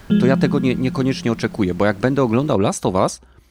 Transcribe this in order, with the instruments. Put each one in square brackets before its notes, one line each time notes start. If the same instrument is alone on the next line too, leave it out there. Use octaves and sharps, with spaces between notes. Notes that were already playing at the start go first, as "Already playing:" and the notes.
[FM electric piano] F3 G#3